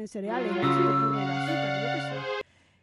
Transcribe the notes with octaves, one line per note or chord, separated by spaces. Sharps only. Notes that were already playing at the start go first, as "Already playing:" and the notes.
F#3 F4
C#3 E6
F5 F#5
D5
G#4 C5